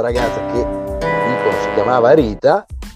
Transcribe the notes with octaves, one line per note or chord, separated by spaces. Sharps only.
G2 C3 G3 D5
G#2 E3 B4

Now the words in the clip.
ragazza che dicono si chiamava Rita